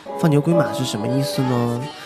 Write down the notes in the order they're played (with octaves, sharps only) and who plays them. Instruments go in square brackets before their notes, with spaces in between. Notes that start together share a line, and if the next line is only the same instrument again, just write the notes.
[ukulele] C#4 E4 G#4 B4 C#5
C#4 E4 G#4 D5
D4 G#4 B4
D4 A4 G#5